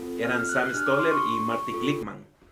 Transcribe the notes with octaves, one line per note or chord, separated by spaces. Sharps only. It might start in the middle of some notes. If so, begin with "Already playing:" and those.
Already playing: C4 F4 A4
F6
F#6
D4 G4 F6
D6
C6
C#6
C#4 F4 A4